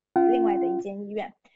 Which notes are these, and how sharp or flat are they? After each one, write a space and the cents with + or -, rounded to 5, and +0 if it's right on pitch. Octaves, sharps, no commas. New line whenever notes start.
C#4 +0 F4 -10 F#5 +45